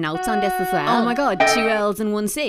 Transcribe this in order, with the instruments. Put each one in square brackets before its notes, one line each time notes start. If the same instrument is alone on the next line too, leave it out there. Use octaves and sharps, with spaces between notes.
[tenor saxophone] F#4
[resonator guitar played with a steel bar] A4 D#5 G5